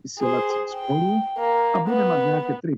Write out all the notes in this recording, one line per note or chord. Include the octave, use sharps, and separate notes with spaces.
G#4 C5
G5
A#3
B3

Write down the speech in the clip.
vysielac je spolu a bude mať nejaké tri